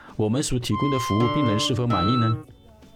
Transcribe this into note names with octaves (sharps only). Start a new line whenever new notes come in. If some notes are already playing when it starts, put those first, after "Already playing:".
C6
D3
D#3 E6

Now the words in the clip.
我们所提供的服务，病人是否满意呢？